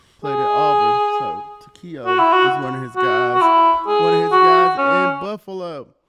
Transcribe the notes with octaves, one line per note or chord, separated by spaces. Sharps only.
G#4
F#4
E4
F#4
F#4
F#4
E4
G#4
F#4
C#4